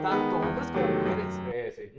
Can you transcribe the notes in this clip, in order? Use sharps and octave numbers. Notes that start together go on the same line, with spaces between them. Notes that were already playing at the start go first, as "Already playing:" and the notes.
Already playing: D#3
G#3 B3 D#4
E2
C3 D#3 F#3 A3
F#2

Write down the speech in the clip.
tanto hombres como mujeres. Eh, sí.